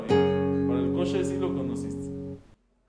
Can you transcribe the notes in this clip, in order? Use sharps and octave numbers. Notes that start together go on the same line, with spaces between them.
F#2 C#3 G#4